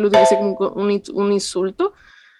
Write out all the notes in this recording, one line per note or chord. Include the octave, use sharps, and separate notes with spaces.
C5 E5 A5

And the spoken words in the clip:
lo utiliza como un, insulto,